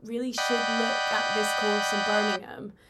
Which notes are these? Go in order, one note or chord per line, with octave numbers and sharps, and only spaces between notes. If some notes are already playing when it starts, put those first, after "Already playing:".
D5 D#5 F#5 G5 B5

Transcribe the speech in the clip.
really should look at this course in Birmingham